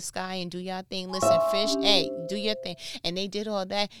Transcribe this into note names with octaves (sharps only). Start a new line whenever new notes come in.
G#5 C6 C#6
E5
C#4 D4 G4
C5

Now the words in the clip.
sky and do your thing. Listen, fish, hey, do your thing. And they did all that.